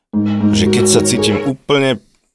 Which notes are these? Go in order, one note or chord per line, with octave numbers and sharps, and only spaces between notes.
G#2 A#4
G#2
F#4 C#5
D#3
G#4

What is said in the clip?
že keď sa cítim úplne